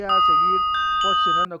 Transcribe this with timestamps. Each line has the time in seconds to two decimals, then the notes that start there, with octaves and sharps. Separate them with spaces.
0.09 D#6
0.74 G6
1.01 F#7